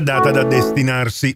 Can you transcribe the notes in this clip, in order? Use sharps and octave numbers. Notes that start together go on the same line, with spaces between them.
E3 A3 C#4 F#4
F#4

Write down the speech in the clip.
data da destinarsi.